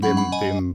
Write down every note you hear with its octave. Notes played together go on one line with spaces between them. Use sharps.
F#3 C#4 F#5 B5
F#5 B5
D#5 G#5